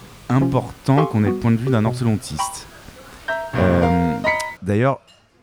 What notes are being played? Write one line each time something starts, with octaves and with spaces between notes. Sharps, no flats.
C3 F3 C#4 F4
G4 A4 F5 G#5 C6 C#6
G3 B3 F#4
G4
B2
G5 A#5 B5 C#6
E5 A#5 G6
C2 G2 A#2
A#4 F5
D#5 A#5 B5 B6 C#7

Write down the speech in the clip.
important qu'on ait le point de vue d'un orthodontiste. Euh, D'ailleurs,